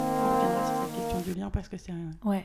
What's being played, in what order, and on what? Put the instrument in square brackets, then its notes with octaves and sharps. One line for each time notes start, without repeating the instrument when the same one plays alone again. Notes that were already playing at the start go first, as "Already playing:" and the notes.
Already playing: [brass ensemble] D#3 A#3 C4
C4
A#3